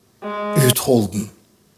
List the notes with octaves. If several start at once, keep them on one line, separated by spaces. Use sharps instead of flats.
G#3